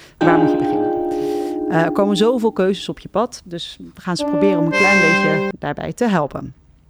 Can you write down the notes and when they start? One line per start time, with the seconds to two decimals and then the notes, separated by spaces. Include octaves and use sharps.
0.21 D4 D#4 F4 G#4 G5
4.20 D4
4.73 G3 C5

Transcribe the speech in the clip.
Waar moet je beginnen? Uh, er komen zoveel keuzes op je pad, dus we gaan ze proberen om een klein beetje daarbij te helpen.